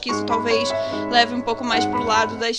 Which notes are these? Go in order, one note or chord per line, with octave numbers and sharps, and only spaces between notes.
G#2 G#3 C#6
B5
C#5
E5
G#2 G#3
G#2 G#3 F#5
B5
B5